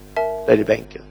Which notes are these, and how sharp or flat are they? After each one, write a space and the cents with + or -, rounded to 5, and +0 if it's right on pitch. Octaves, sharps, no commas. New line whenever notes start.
A#4 +0 E5 +0 A5 -35